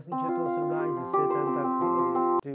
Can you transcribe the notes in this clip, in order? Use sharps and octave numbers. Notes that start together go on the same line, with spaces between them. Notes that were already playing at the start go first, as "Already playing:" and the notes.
C4
F4
F5
F5
G4
F3
G4
C5
C4
C4
F3
F3
C4